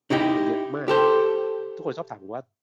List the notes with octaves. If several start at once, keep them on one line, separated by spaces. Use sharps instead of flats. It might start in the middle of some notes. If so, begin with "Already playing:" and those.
D#4 E4 G4 D#5
G4 A4 C5